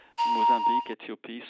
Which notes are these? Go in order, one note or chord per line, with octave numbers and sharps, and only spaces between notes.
A#5